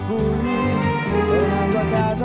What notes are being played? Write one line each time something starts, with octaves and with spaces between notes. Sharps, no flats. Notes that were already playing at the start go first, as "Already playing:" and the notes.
D3 G3 A#3
C5
A#4
G#4
G4